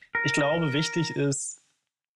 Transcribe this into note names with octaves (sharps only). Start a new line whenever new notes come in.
A#4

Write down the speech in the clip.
ich glaube, wichtig ist